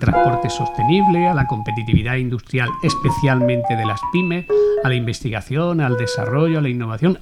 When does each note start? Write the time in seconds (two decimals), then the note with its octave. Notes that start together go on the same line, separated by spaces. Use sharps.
0.13 F4 B4 F5 G#5
2.68 C6
2.88 C#6
3.08 A#5
3.41 D5
3.64 G5
3.85 C#6
4.03 B5
4.15 E7
4.50 G#4
4.77 E5
5.89 B4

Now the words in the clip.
transporte sostenible, a la competitividad industrial, especialmente de las pymes, a la investigación, al desarrollo, a la innovación,